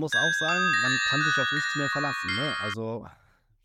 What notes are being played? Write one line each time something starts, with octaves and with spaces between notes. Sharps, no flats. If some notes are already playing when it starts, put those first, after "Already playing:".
G6 G#6
D#6
A#6
D6 A6
F#6
F#6 A#6
C#6
F6 C7